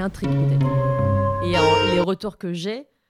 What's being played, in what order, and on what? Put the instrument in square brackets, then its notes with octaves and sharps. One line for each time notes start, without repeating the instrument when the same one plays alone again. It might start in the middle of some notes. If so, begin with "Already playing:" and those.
[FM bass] C#3
[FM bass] C3 [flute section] C#5 C6
[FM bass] G2
[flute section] D#4 A4 C5 [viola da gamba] A#4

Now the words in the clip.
intrigue peut-être. Et en- les retours que j'ai,